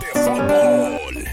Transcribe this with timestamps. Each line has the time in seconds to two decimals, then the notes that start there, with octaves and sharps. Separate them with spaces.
0.15 B2 D4
0.27 B3
0.38 G3 C#4
0.49 D4
0.61 B2